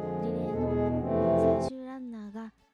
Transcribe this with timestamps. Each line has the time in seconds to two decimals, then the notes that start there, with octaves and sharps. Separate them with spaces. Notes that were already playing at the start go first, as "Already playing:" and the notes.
Already playing: F2 D3 F3 G#3 G#4
0.43 E2 B2 G#3 G#4
0.53 A4
0.63 G#3 G#4
0.93 D4
0.98 F2 C3 E3 A3 C4